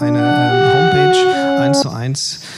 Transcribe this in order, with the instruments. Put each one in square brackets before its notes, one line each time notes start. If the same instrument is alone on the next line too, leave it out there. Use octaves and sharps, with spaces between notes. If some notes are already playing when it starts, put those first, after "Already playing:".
Already playing: [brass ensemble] D4
[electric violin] F#5
[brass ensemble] G4
F#4
C#4